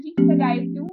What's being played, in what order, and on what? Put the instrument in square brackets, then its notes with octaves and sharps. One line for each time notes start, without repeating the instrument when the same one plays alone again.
[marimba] F3 A3 B3 C#4 G4